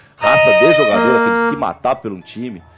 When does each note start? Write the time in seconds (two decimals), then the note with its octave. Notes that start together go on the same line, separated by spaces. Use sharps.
0.22 D#5 A#5
0.93 A#3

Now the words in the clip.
raça de jogador, aquele se matar por um time,